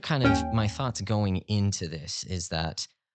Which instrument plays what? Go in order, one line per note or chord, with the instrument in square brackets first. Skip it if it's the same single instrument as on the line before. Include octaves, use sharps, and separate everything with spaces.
[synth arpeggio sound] D#2 C#4 G5